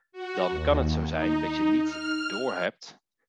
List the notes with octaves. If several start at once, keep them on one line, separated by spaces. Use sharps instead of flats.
F#4
D#2
D#4
F6